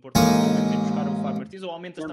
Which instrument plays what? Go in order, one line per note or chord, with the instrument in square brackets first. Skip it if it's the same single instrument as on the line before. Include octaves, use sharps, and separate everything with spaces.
[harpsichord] A1 G#3 A#3 D#4 G#5 C#6